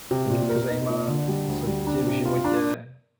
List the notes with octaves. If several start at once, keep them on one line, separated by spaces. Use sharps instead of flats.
C3
A#2
A#4
D#4
A#2
D3
G3
D2
G3
D4
C3
F4
D4